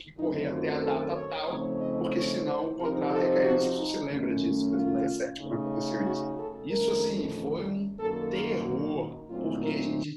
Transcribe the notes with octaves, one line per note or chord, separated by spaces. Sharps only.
F#2 D#3 F#3 A3 C4 D#4
F4
A4
C#5
C#3 F3 A3 C4 D#4 C#5
D#5
C#5
C5
C3 F3 C4 D#4 A#4
A4
F#4
D#4
F#2 D#3 A3 C#4
F4
C#3 A3 D#4
F#4
A4
F2 D#3 A3 C#4 A#4
F#2 D#3 A#3 A4
A#4
F#4
D#4
A#2 F#3 A3 C4 D#4 F4
A#4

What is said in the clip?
que correr até a data tal, porque senão o contrato ia cair. Não sei se você lembra disso, em 2017, quando aconteceu isso. Isso, assim, foi um terror, porque a gente